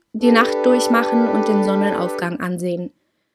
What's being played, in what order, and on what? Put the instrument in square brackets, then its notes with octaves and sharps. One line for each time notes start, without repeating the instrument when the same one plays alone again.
[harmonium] D4 G4 A4 B4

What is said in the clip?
Die Nacht durchmachen und den Sonnenaufgang ansehen.